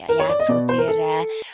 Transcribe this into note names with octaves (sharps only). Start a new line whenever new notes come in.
A#4
C#5
D5
D#5
B2 D5
C5
A#4
A4